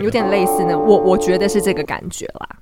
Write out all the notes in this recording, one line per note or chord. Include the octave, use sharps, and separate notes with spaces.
D3 F3 F#3 C4